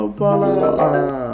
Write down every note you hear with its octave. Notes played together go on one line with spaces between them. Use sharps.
D3
E4 G#4 F5 B5
C4 F4 G4 G#4 D5
A#4 D#5 E6
C5 D5 E5 F#5 G5 C#6
F#4 F5 G6